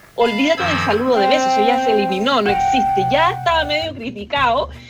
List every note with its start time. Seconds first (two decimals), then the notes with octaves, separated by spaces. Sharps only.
0.20 F5 A5 B5
0.57 F#2 D#3 F3 C5 E6 G#6
1.14 C4 G5
2.46 F#5 G5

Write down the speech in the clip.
olvídate del saludo de besos, eso ya se eliminó, no existe. Ya estaba medio criticado